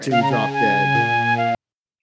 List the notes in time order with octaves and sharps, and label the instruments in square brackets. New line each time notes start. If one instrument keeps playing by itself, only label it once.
[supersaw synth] C#3 [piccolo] F5
[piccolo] A#5
G#5
G#5
[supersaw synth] A#2
[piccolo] F5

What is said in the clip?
till you drop dead.